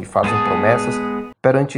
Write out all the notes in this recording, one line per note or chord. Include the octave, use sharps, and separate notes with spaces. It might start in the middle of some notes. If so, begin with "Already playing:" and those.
G#3 B3 G#4 A5 D#6